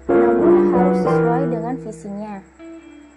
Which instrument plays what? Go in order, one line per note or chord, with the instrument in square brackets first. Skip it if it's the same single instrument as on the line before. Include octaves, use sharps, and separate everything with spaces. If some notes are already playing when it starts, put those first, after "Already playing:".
[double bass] A3 [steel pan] C#4 F4 A#4 C#5 F5
[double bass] G3 [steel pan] D4 F4 G#4
[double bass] F#3 [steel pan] B4 D5 F#5
[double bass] E3 [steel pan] A#4 D5 G5 C6